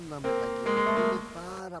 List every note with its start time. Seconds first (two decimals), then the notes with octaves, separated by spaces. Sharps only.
0.24 A#3 C4
0.66 G#3 A#3
0.77 G#3
0.87 A3
0.96 G#3 A#3